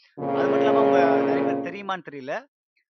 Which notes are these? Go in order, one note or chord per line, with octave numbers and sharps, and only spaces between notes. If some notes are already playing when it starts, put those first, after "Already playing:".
F2 A#2 C#3